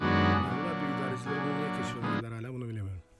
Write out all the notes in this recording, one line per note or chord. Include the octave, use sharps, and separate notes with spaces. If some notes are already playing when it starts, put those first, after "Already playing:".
Already playing: F#2 D#3 G#3 B3 D4 F#4
A#2 F#3 D4
A#2 F#3 D4 G#4
D3 F3 G#3 B3 D#4